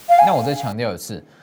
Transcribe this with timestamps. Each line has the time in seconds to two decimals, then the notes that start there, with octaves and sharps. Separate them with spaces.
0.09 F5
0.19 G#5